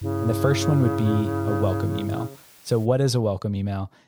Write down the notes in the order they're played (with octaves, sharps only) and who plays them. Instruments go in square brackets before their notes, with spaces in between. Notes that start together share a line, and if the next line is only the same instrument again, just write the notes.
[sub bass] G2 [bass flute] C#3 [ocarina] E4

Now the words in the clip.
And the first one would be a welcome email. So what is a welcome email?